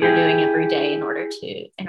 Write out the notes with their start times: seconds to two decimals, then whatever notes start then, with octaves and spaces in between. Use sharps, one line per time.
0.02 E4 G4 G#4